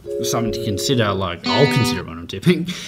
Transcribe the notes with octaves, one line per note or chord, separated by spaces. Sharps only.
F4 G#4 C#5
B3 G4 A#5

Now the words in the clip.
something to consider, like I'll consider when I'm tipping,